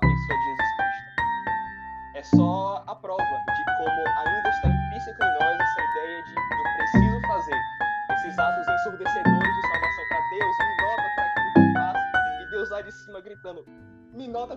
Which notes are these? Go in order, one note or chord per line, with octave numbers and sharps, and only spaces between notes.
C2 C3 E3 B5 B6
A#5 A#6
A5 A6
G5 G6
A#5 A#6
A5 A6
A2 F3 A#3 D4
G#5 G#6
G#5 G#6
F#5 F#6
G5 G6
A5 A6
G#5 G#6
G5 G6
D2 C#3 F#3
F#5 F#6
G5 G6
A5 A6
A#5 A#6
B5 B6
A#5 A#6
G#5 G#6
A5 A6
C2 B2 G3 A#3 A#5 A#6
A#5 A#6
A5 A6
G#5 G#6
G5 G6
F5 F6
F5 F6
G#5 G#6
B2 F#3 A3 C4 A5 A6
A6
A#5 A#6
B5 B6
A#6
B5 B6
A#5 A#6
A#5 A#6
A5 A6
A#5 A#6
G#5 G#6
G#5 G#6
A5 A6
G#2 E3 G3 C4 E4 G#5 G#6
F#5 F#6
G5 G6
F#5 F#6